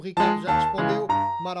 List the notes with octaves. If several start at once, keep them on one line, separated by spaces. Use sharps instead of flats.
F3 G#3 A5
D#2 A5
C#3 E3 G#3
G2 A#5